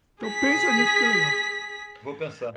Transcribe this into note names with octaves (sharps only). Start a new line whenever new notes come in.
G#4 B6